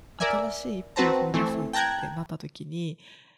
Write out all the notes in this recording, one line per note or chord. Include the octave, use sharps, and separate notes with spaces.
A#4 D5 E5 G#5
C4 F#4 B4 C5 A5 A#5
E3 A3 C4
G5 A5 A#5 F#6 G#6